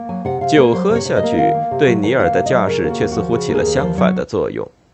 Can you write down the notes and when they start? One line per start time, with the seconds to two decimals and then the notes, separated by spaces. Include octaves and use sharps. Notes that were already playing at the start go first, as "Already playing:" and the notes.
Already playing: A#3
0.09 F#3 G#5
0.25 C3 F#5
0.41 C3 F5
0.57 A#3 C#5
0.73 F#3 C5
0.90 C3
0.95 C#5
1.05 C3
1.17 D#5
1.23 A#3
1.38 D#3 F5
1.54 A#3
1.71 C3
1.86 F#3
2.03 D#3 G#5
2.19 A#3 F#5
2.25 F5
2.35 C3
2.46 D#5
2.52 F#3
2.67 C#3 A#4
2.84 A#3
2.90 F#4
3.00 D#2
3.11 F3 F#4
3.32 C#3 F#4
3.49 A#3
3.54 G#4
3.65 D#2
3.76 C5
3.81 F3
3.98 F#3 C#5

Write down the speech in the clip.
酒喝下去，对尼尔的驾驶却似乎起了相反的作用。